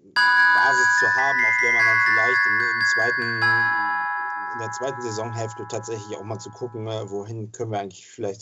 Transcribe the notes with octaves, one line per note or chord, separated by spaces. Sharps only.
B5 D#6 F#6 G#6
G#6
G6
G#6
A6
B6
C7
B6
C#6 F#6 G#6
A6
G#6
G6
G#6
G6
G6
G#5 B5 E6 G#6